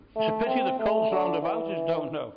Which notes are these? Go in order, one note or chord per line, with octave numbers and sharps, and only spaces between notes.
A3
C4
A3
D3
E3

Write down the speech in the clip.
It's a pity the cults round about us don't know.